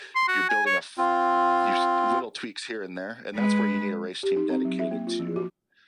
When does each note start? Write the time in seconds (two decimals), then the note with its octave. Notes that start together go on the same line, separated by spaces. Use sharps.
0.16 C6
0.28 F#4
0.49 G#5
0.66 C#5
0.98 C4 F4
3.35 G#3 B4
4.23 G4
4.36 D#4
4.50 C4
4.65 F#3
4.79 E5
4.91 A#3
5.07 F4
5.20 F3
5.36 F#4